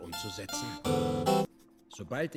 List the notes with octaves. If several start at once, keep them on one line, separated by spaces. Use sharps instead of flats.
F5 A5
D4 F5
E2 G#2 D3 B3 D6
E3 G3 C4 E4 F#4 A5